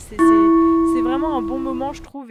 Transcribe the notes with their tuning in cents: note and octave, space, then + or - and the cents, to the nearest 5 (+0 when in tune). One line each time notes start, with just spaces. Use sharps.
E4 +0 C#6 +0